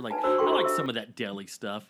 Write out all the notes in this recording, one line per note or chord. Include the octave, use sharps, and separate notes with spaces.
D#4 B4 G#5 A5
D4 F4 F#4 C5 E6
D4 F#4 A4 G5 C6 C#6
E4 G4 A4 C5 C6 C#6
D4 E5 E6